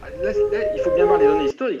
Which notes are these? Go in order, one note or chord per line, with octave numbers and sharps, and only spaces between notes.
C5
G#4
D#5
C5
G#4
G#4